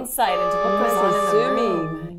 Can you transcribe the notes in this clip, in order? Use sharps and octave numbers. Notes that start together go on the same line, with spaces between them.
G#4 D5